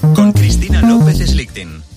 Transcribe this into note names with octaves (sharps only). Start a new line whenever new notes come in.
D#3
G#3
G#2
A#1
D2
A#3
D#3
F#1
C2